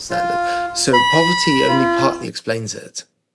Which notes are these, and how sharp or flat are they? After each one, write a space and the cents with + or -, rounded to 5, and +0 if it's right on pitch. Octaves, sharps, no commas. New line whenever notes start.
F4 +0
B5 -20
F4 -35